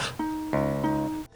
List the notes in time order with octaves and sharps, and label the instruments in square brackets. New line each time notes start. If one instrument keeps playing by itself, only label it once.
[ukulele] D#4
[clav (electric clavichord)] C#2
[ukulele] D#4